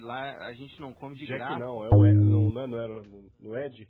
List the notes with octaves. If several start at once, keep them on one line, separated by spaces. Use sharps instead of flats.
G#2